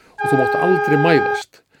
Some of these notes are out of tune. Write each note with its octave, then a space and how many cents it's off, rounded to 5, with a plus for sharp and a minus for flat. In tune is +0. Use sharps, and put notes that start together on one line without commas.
G#4 +0 G5 +40